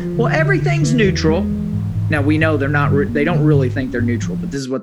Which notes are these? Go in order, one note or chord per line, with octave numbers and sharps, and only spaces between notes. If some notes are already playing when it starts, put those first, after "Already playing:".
Already playing: F3
D3
D3
D3
E3
E2
G#3
E3
G#2
G#2
G#2
G#2
D3
G2
A#3
D3
G#2
C#4
G#2
F3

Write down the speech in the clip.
well, everything's neutral. Now we know they're not; they don't really think they're neutral, but this is what